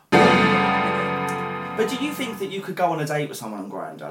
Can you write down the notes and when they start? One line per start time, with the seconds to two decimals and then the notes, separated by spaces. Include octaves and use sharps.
0.12 F#2 C#3 F3 G3 A3 B3